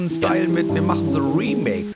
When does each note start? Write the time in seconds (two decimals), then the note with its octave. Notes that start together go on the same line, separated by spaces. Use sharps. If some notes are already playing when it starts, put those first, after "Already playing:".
0.10 E3
0.29 E3
0.49 G3
0.69 G2
0.88 E3
1.07 C#4
1.27 D#3
1.46 G#3
1.65 G#3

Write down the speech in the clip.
ein Style Ja. mit, wir machen so Remakes.